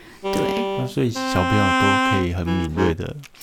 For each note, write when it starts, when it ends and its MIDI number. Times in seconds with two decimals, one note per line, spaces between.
0.24 0.91 55
1.16 2.23 60
2.45 2.66 52
2.76 2.89 44